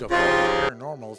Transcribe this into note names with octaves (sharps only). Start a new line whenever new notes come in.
C#3 F3 C4 D#4 F4 G4